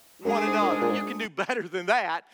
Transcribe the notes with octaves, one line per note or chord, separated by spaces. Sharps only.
F#2 G#3 D4 G#4
G#2
A#2
G#2
A#2
G#2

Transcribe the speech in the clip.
one another. You can do better than that.